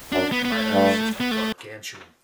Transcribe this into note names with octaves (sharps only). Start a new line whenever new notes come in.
F#2 D4
B3
B3
A3
G2
B3
A3